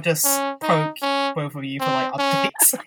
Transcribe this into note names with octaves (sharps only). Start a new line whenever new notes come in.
C#4
D#4
C#4
C4
C#4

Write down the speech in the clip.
just poke both of you for like updates.